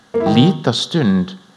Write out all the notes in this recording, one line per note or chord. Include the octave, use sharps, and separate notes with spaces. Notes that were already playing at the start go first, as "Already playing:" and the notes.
A#3
E4
D#3